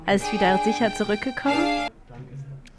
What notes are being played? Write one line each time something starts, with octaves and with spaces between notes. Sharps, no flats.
D4 G#4 G5
D4 G#4 F5